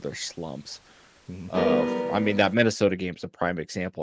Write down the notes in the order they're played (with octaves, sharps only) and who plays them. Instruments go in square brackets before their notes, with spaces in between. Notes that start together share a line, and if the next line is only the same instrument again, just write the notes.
[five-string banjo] E3 G3 B3 A#4